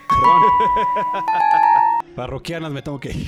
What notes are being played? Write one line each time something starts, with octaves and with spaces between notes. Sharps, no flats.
C#6
B5
A5
G#5
A5
A#5